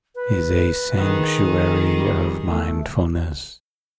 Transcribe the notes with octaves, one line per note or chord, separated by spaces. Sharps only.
B4
D#3 G#4
G3
A3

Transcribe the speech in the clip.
is a sanctuary of mindfulness